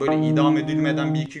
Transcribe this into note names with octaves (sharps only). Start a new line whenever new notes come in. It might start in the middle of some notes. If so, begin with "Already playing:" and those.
D#3